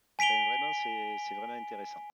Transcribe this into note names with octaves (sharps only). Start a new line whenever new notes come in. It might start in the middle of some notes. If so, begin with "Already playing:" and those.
G#5 B6 D7 F7 G7